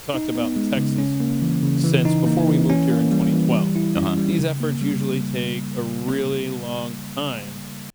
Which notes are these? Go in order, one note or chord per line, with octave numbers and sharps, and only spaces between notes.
D#4
B3
G#3
C#3
C#4
A#3
E3
C#3
E3
D#4
A#3
E3
C#4
A#3
G3
E3
G3
E4
C#4
G3
C#3
A#3
G3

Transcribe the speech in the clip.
talked about in Texas since before we moved here in 2012. Uh-huh. These efforts usually take a really long time